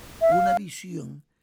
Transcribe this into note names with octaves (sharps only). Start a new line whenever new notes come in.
E5
F5